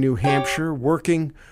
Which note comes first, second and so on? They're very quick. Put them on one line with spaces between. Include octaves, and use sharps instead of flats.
G5 C#5 G4